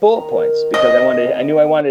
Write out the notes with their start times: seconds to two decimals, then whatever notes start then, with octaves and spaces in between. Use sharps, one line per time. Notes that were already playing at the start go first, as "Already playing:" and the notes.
0.16 D#3 A#5
0.74 C3 D#5
1.26 B3 E5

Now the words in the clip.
bullet points because I wanted I knew I wanted